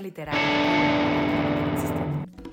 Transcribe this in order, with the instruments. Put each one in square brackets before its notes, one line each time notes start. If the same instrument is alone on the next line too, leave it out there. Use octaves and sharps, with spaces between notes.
[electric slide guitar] E2 D3 D4 E4 C#5 A5